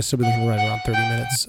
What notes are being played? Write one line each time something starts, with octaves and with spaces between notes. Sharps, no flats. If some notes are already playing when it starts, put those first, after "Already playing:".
F#5
F#5
G5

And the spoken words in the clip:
to still be looking right around 30 minutes.